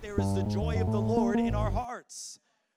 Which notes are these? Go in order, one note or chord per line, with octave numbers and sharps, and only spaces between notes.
G2
G#2
D#2
F#2
A2
A#3
A#3
A1
G1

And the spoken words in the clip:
there is the joy of the Lord in our hearts.